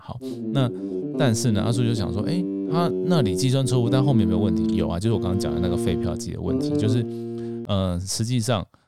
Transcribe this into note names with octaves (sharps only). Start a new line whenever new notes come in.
C3
A#2
A2
G2
F#2
G2
F#2
D3
C3
A#2
A2
F#2
G2
A#2
G2
F#2
F#2
G2
A2
A#2
C3
D3
D3
C3
A#2